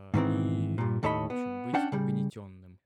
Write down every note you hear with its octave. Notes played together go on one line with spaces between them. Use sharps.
G#2 D#3 E3 C4
G2 A#2
D#2 A2 A4 C#5 D#5 B5
B3
C#4 D4 F#5 G5
C#3 G3